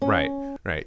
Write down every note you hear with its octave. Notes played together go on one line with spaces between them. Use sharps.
C#4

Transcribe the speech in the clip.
Right, right.